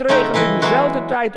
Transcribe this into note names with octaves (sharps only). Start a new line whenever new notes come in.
C#3 A3 C4 D#4 F#5 G5
E3 F3 E4 B4 D#5
E3 F#3 G#3 B3 E4 F#4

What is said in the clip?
regent in dezelfde tijd